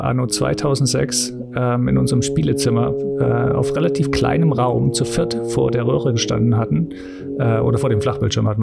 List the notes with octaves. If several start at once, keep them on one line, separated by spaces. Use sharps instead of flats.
G#2
B2
B2
C#3
C#3
C#3
A#2
G#2
F#2
C#3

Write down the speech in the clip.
anno 2006 ähm, in unserem Spielezimmer äh, auf relativ kleinem Raum zu viert vor der Röhre gestanden hatten, äh, oder vor dem Flachbildschirm hatten